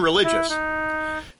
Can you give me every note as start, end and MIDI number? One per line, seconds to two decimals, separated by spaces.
0.24 0.46 64
0.49 1.18 63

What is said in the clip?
religious.